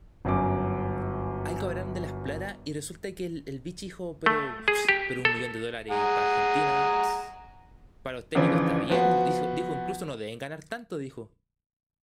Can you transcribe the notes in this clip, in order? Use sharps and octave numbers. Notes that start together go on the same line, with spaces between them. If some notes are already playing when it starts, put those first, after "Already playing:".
G1 F#2 G#5 D6
A3
G#4
G4
A4
G#4 F#5 A#5
G1 C#3 E3 F3
F3 B3 F#4